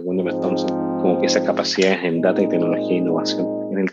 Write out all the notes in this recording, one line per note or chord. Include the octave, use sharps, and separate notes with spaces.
G#2 F3 G#3 C4 D#4
A#2 G#3 C4 D#4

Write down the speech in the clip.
Wendell Thompson, como que esas capacidades en data y tecnología e innovación. En el